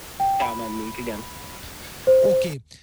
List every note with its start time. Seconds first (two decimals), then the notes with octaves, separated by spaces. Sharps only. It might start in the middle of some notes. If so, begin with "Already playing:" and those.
0.20 G5
0.41 B5
2.07 C5